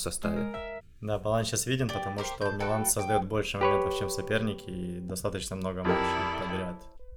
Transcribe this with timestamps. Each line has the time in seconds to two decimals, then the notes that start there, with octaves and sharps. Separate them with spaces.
0.23 G#3
0.36 A#4
0.54 E5
1.89 G4 D5
2.18 G4 A#4 C5
2.41 A5 G6
2.60 F#4 A4 B4 G5
2.99 G5
3.61 G4 B4 C#5
5.85 F2 E4 G4 A4 A#4 D5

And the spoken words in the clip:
составе. Да, баланс сейчас виден, потому что Милан создает больше моментов, чем соперники, и достаточно много матчей подряд.